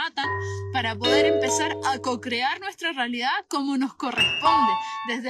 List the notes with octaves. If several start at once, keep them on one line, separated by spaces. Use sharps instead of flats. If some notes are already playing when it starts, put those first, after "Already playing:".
G2
D#4 G#4 B4 C#5 E5
A#5
E7 F7
A5 C#6